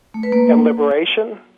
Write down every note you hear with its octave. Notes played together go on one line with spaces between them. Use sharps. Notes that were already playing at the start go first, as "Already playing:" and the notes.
A3
B4
A#3